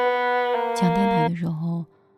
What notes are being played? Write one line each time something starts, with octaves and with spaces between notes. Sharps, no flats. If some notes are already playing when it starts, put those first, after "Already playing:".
Already playing: B3
A#3